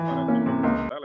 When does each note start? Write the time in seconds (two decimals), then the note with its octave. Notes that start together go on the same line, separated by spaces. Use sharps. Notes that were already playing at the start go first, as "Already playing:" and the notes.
Already playing: E3
0.11 C3
0.28 A#3 C#4
0.46 C3
0.63 C#2 A#3